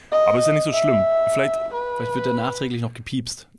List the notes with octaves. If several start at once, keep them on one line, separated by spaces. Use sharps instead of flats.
D#5
E5
B4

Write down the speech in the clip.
Aber ist ja nicht so schlimm. Vielleicht, Vielleicht wird der nachträglich noch gepiepst.